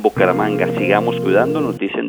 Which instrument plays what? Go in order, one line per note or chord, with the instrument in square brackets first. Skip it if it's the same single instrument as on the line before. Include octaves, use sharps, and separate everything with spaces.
[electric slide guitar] C3 F3 A#3 F4 [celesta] A#4
[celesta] G#4
G#4
A#4
C5
A#4
G#4
A#4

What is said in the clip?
Bucaramanga. Sigamos cuidándonos, dicen